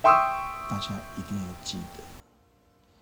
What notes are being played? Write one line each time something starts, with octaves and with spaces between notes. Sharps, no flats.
E5 G5 C6 C#6 D#6 E6